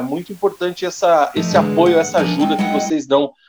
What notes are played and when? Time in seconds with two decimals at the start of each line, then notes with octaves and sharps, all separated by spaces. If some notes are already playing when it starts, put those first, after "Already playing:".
1.36 F3 A3 D#4
1.52 D3 E3 G#3
1.86 F#5
2.18 D2 F3 D4 D#4 A#4 G#5
2.40 G#3 C4 G5
2.59 G#3 E4 D#5 F#5 G5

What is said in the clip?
Muito importante essa, esse apoio, essa ajuda que vocês dão